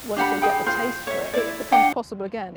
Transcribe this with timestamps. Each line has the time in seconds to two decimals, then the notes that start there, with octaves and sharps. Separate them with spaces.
0.16 D4 G4 F#5 B5
0.42 G#4 G5
0.66 F4 C5
1.07 C#5 E5
1.34 E4 D5
1.72 D4 F#5 G5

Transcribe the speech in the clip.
Once they get the taste for it, it becomes possible again.